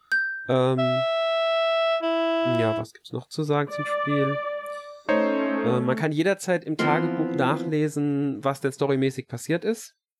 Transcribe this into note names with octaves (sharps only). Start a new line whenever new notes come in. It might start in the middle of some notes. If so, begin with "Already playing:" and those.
G6
E5
E4
D5
A3 C#4 D#4 C5 C#5
E3 F3 B3 C4 F4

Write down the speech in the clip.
Ähm, ja, was gibt's noch zu sagen zum Spiel? Äh, man kann jederzeit im Tagebuch nachlesen, was denn storymäßig passiert ist.